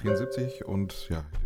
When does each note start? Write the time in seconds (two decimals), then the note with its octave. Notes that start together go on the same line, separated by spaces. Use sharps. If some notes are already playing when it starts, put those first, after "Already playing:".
0.06 G4 C5 C#5